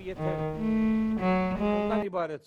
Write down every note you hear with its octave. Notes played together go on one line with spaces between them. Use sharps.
D#3
A3
F#3
G#3